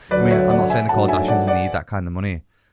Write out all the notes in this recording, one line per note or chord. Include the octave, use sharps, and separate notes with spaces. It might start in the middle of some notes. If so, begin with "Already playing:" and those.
D2 D3 F#3 B4 D5
C#5 E5
D5 F#5
E5 G#5
G#2 F#3 A3 D4 F#4 F#5 A5
E5 G#5
D5 F#5
D5 F#5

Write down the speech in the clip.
I mean, I'm not saying the Kardashians need that kind of money,